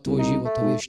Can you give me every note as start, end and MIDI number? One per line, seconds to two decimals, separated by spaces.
0.06 0.39 36
0.19 0.38 63
0.45 0.78 57
0.61 0.74 44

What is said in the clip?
tvoj život, to vieš